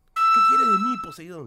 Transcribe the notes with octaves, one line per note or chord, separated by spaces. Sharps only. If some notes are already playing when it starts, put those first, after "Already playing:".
E6